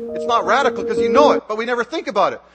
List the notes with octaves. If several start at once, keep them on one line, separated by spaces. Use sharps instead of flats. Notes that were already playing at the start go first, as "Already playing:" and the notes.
Already playing: A#3
D#5
B4
A#3
A#3
A#3
A#3
C#4